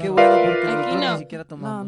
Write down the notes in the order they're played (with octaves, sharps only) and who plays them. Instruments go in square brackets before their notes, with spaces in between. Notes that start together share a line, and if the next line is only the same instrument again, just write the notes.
[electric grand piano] F4 A#4 B4 D5 E5 F5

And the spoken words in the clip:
claro. bueno, porque Aquí nosotros no. ni siquiera tomamos.